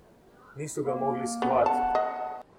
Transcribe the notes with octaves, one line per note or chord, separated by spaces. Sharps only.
A#3
B3 C#4
F#5 A5
D#5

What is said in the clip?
nisu ga mogli shvatiti.